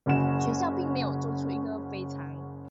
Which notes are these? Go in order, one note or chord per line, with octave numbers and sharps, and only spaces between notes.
F#1 C#3 C#4 F#4 E7